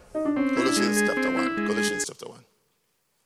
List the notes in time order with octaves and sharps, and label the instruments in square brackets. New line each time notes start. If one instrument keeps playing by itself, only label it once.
[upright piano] D#4
D4
[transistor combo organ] C4 [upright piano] C#4
[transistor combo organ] E4
[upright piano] D4
[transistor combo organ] G#3
G#4
C4
E4
G#3
G#4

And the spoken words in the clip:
Colossians chapter 1. Colossians chapter 1.